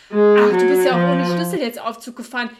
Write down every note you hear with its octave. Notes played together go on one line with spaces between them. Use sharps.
G#3
F#3
F3